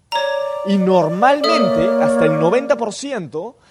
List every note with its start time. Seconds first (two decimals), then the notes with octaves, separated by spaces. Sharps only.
0.12 C#5 D5 A#5
1.44 A#3 A4 C#5 E5 D#6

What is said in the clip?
Y normalmente, hasta el 90%